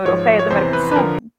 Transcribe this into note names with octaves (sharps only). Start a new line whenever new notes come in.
G#2 F3 C#5
C#5
E2 C3 E3 C5
B4
B4
D3 F3 A#4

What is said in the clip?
Europeia do Mercosul,